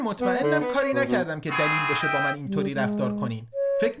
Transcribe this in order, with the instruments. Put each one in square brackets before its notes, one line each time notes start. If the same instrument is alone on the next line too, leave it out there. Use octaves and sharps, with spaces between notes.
[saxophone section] B3
D3
B3
C#5
B2
B2
[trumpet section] C4 E4 F#4 G#4
D#5 E5 G5
[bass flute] G3
G#3
C#5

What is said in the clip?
مطمئنم کاری نکردم که دلیل بشه با من اینطوری رفتار کنین. فکر